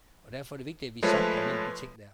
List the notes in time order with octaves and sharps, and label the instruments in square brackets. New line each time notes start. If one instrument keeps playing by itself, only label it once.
[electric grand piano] F3 G#3 A3 B4 C#5